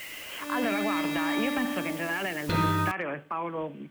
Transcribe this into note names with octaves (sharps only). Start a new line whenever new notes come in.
D4
G2 E3 D#4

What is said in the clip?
Allora, guarda, io penso che in generale nel documentario, e Paolo